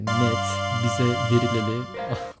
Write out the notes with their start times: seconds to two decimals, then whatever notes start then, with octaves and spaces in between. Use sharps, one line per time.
0.07 G2 D5 F5 C6
1.94 A#4 C5 F5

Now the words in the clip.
net bize verileli ah,